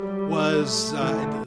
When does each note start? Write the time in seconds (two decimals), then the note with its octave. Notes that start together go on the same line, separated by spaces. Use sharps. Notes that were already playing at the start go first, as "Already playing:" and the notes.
Already playing: F#3 G3
0.61 A3
1.01 E3
1.07 D3
1.23 D3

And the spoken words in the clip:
was uh,